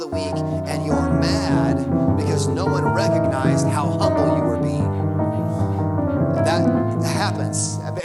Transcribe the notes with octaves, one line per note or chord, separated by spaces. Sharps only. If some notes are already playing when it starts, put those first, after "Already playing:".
Already playing: F4
F#2
D#3
F#2
D#3
E2 C#4
C#3 E3
F#2
C#3 E3
F2 C#4
C3 E3 C4
G2
A4
D3 G#4
F2 A4
D3 A#4
A2 A#4
E4
E3
D#4
F#2
C#3 E3
G#2
E3
F#2 D#4
D4
D#3
D#4
F2 D4
D3
G2
D#3
A2 D#4
E3
G2
D#3
F2 D4
C#4
C#3 E3 C4
C#4
G#2 E4
F4
E3 C4
B3
A2 F4
E3
G#2
D#3